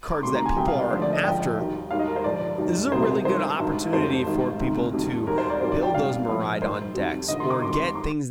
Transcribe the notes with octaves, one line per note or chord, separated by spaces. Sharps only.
D6
D2 C3 D#3 G3 C6
A#5
G#5
C2 C3 G3 G5
F5
D5
D2 D3 F3 C5
D5
D#5
G#1 G#2 F3 G5
D#2 D#3 G3
D#2 D#3 G3 F5
D#5
A#4
C5
G1 G2 F3 D5
F1 D#2 D#3 G3
C2 C3 G3 C5
C5
G1 G2 D#3 C5
G#1 G2 D#3 G3
F1 F2 D#3 G3 C5
G#1 G#2 D#3 G3
D2 C3 D#3
F2 D#3 G3
D#2 D#3 G3 A#4
C5
D5
G1 F2 D#3 G3 C5
D5
G5
C2 C3 G3 F5
A#1 A#2 F3
A#1 G#2 D#3 C5
F2 D#3 G3
G1 G2 D3 D#5
C6
D6
G1 F2 D#3 G3 C6
C6
C6
D6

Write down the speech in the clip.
cards that people are after. This is a really good opportunity for people to build those Miraidon decks or get things